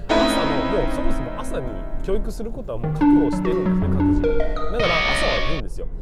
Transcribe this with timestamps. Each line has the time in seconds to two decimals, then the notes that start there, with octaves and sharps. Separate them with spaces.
0.09 A3 C4 C#4 D#4 E4 B4
2.84 D#3
3.01 D4
3.33 F#3
3.45 F#4
3.66 F#3
3.82 F2
4.00 D4
4.24 A#4
4.40 D#5
4.56 D#6
4.80 C#5 D#5